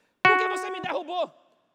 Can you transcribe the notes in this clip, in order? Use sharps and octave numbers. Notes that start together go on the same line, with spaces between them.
F#4